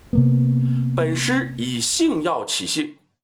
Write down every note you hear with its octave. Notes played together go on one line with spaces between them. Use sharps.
C3 A#3 B3